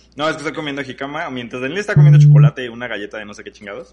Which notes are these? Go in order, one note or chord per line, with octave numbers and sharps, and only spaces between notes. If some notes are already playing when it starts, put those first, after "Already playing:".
D3